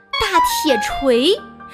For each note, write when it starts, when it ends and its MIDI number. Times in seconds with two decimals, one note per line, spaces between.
0.13 0.27 85
0.34 0.49 83
0.49 0.65 82
0.69 0.86 80
0.90 1.04 77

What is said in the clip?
大铁锤，